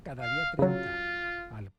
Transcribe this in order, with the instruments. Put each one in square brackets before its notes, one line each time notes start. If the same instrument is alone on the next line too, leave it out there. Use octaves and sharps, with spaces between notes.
[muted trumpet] F5
[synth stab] C#3 F#3 [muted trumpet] F4